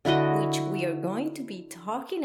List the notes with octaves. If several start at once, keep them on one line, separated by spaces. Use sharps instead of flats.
D3 E4 F#4 D#5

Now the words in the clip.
which we are going to be talking